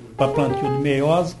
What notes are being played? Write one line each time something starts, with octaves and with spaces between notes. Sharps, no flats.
G#4
A#4
G4
G#4